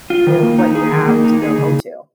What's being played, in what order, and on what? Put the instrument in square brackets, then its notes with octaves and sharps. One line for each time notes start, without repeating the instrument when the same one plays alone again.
[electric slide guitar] F4
D#3
A#3
D#4
G#4
D#3
A#3
D#4
G#4
C#3